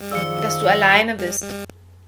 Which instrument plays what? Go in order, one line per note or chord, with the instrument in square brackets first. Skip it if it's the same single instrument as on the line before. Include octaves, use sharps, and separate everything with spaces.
[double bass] D#3 F3 [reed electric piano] G#4 D5 F5 [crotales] E6 C#7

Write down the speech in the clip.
dass du alleine bist,